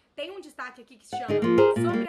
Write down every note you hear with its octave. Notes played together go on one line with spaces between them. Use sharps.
F#5
D3 D#4 G#4
F3 A#3
G4 G#4 A#4 C5
A#2
G3 A#3